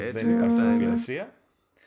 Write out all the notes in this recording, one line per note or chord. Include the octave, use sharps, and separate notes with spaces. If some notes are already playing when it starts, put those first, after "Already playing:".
A#3